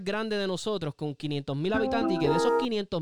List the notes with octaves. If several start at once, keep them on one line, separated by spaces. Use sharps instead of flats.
C4
E4
G#4 A#4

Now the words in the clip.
grande de nosotros con 500 mil habitantes y que de esos 500